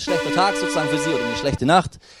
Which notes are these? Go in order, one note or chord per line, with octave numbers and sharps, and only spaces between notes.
D4 B4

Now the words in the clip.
schlechter Tag sozusagen für sie oder eine schlechte Nacht.